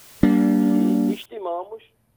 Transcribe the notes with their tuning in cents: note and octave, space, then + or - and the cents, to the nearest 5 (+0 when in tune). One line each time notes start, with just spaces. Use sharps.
G3 -30 A#3 +10 D4 -15